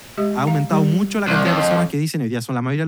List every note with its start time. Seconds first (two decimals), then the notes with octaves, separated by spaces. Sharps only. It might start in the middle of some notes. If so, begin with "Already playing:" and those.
0.17 G#3 G4 D#5
0.47 F5 A#5
0.70 G3 G4 D5
1.27 C2
1.45 F2 C#5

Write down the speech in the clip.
ha aumentado mucho la cantidad de personas que dicen, hoy día son la mayoría de